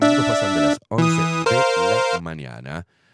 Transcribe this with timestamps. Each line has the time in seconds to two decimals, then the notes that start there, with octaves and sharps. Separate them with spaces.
0.02 D4 E5
0.98 E3 D#6
1.46 A#4 C5 F5